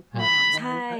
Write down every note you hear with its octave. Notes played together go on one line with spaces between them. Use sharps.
B5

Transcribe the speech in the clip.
ฮะใช่